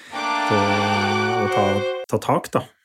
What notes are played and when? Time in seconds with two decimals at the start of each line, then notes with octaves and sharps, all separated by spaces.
0.14 A3 A#3 D4 G5 D6 F#6
0.94 F#4 F#5
1.48 C5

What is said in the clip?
å ta, ta, tak da,